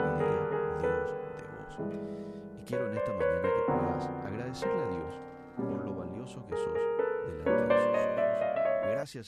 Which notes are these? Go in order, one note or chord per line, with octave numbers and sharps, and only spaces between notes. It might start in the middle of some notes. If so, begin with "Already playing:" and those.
Already playing: D#2 D3 G3 B3 A4 B4
G#4 A#4
G#4 A#4
A4 B4
G2 E3 G#3
B4 C#5
C5 D5
B4 C#5
A#4 C5
F2 D3 F#3 B3
A#4 C5
B2 G3 A#3 C#4
G#4 A#4
G#4 A#4
A4 B4
A#2 G3 A#3 D4 B4 C#5
C5 D5
C#5 D#5
D5 E5
D#5 F5
E5
C#5 D#5
C#5